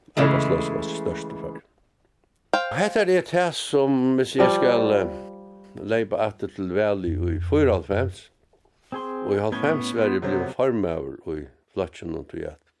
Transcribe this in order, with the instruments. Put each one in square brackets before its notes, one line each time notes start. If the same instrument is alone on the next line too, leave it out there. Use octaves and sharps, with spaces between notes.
[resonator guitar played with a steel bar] C#3 E3 G#3 A3
[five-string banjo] C5 F5 G5
[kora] F3 G3
[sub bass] F2
F#2
[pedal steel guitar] C4 G#4 C6
[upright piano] A2 G#6 G7 [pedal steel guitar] B3 C#4
[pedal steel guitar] B3 F4
[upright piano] C3 F#3 C5 [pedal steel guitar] B3 A4 G6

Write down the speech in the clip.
arbeidsløse var største fyrir. Hetta er det som, hvis jeg skal leipa atter til veli i 94, og i 95 var jeg blivin formøver i flotjen og tog at